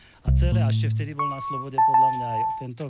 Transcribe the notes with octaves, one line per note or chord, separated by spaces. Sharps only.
C2
A2
C#6
A5
A5